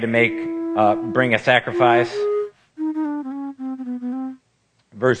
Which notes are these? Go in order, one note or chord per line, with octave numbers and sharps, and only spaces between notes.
E4
F4
G#4
D#4
D#4
D4
C4
C#4
C4
C4
B3
B3
C4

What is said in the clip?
to make, uh, bring a sacrifice. Verse